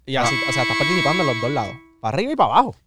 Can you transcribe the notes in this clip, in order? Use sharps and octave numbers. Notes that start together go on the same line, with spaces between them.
E4 C#6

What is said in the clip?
Y Ah. así, o sea, estás participando en los dos lados. Para arriba y para abajo.